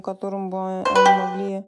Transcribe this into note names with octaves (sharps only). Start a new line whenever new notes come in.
C5
B4
G4